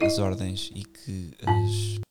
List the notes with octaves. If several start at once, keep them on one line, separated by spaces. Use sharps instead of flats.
E4 D#5
G#2